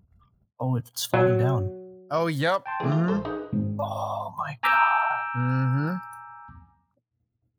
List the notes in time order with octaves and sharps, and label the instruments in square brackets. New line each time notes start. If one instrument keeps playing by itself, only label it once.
[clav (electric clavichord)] F#3
[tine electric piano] G5 A5 C6
[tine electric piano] E3 A3 [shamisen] D4 G#4
[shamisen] F4
[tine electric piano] A1 [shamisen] A4 C5
[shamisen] D#4 [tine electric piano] G#4 B4
[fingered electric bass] G#2 D#3 G#3 C4
[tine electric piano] G#5 A#5 D6 E6 G6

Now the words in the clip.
Oh, it's falling down. Oh, yep. Mm-hmm. Oh my god. Mm-hmm.